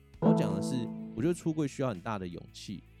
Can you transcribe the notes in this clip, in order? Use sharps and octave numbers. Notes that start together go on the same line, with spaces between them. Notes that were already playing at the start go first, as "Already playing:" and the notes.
E3 A3